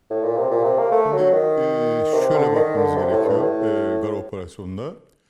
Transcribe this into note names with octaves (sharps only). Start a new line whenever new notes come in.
A2
A#2
C3
A#2
C3
A#3
A3
F#3
D#3
C3
D3
D#3
D3
C3
A2
G2
A2